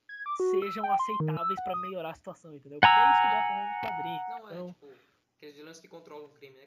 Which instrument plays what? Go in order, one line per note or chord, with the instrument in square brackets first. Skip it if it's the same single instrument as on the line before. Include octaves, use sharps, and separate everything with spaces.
[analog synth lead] G#6
D6
F#4
E6
G5
C6
D#3
E6
F#5
D#6
[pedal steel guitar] F#5 G#5 A#5 E6